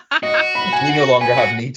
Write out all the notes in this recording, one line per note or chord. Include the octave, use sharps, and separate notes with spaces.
F#4 D#5
B5
G#5
F#5
B4 G#5
F#4 F#5